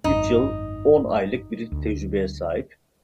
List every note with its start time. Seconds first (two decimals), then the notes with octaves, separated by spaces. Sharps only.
0.04 G#1 F#2 D#4
1.72 D2